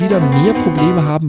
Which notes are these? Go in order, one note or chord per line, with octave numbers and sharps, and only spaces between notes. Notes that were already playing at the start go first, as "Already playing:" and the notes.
Already playing: A3
B2 C4
B3
B3 C4
D#4
B2 B3
B2 B3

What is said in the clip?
wieder mehr Probleme haben,